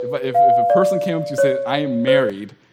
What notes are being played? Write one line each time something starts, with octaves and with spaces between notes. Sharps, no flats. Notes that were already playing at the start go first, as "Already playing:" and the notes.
Already playing: B4
F5
D5
C#5
C5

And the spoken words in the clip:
If, if, if a person came up to you and said, I am married,